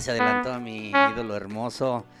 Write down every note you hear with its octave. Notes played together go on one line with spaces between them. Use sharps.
B3
C#4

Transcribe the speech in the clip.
se adelantó mi ídolo hermoso